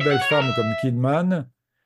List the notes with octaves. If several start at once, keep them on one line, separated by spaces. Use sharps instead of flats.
E5
F#5
C#5
A#4
E5